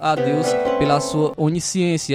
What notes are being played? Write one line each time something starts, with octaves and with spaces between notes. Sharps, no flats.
C3 B3 G4
G3 A3 B4 E5
C4 C#4 B4
A4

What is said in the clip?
a Deus pela sua onisciência.